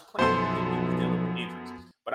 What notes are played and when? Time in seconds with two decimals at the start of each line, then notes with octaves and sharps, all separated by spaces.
0.19 B1 F#2 F3 B3 A4 C5 C6